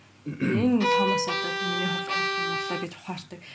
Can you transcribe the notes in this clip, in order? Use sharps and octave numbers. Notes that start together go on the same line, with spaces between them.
B4
G4
G4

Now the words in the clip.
Энэ Томас одоо тийм миний хувь тавлан боллоо гэж ухаардаг.